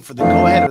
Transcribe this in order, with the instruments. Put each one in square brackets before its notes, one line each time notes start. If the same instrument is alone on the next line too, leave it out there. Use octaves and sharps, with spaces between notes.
[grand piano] F2 E3 A3 D4 [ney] F5